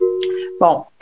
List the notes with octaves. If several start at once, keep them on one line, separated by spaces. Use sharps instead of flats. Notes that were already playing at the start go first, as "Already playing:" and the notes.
Already playing: F#4 A#4